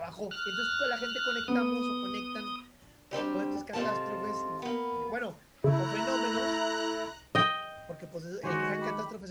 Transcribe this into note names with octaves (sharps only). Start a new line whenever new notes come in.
F6 F#6
B3 D#6
F#3 G3 C4 D4
G#2 C3 C4 F4 A4 A5
A#3 B3
C#3 A3 E4 A#5 F#6
D#5 G5
D#3 G#3 F#4 C5 C#5 G#5 D6
G4 B5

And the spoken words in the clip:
bajó. Entonces con la gente conectamos o conectan todas estas catástrofes y, eh, bueno, o fenómenos, porque pues es- el que sean catástrofes